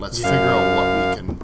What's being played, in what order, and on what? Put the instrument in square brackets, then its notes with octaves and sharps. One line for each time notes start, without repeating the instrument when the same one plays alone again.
[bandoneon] F#2 F5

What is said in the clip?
Let's Yeah. figure out what we can.